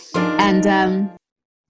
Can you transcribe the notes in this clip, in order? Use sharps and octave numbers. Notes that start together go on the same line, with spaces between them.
F3 D4 D#4 G#4 A#4 C6